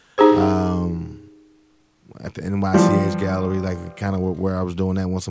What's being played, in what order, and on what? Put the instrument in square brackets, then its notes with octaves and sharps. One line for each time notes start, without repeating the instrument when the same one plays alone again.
[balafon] D#4 G4 G#4 C5
[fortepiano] E3 F3 G3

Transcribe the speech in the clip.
um, at the NYCH gallery, like kind of where, where I was doing that once a